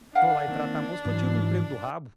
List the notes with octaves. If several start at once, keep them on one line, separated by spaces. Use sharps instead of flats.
D4 A#4 F5 F#5
D#3 A#3 C4
G#2 E3 F#3